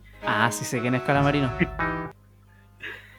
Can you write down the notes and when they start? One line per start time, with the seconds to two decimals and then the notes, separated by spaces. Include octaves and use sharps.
0.22 G#3 D#4
0.74 F#3 E5
1.15 G#1 D2 A6
1.79 E3 D#4 G4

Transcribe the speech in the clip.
Ah, sí sé quién es Calamarino.